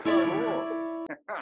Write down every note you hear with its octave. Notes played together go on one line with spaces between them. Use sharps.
E4 C#5 D5 E5